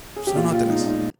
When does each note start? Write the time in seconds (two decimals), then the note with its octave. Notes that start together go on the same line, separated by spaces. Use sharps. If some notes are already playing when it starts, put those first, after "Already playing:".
0.16 G#4
0.27 G4
0.35 A#2 F4
0.53 F4
0.59 G#3
0.70 D#4
0.81 A#2 D#4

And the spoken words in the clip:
son otras.